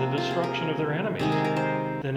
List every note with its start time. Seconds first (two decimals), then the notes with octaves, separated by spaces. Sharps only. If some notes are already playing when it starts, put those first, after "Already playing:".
Already playing: C3 F3 A#3 C5
0.18 F4
0.31 G#4
0.44 A#4
1.19 C3 D#3 G#3 G#4
1.32 A#4
1.45 A#4
1.56 C5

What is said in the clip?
the destruction of their enemies than